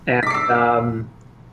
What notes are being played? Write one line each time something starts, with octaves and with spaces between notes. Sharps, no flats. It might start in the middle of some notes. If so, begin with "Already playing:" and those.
D6 E6 B6 C7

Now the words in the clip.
And um,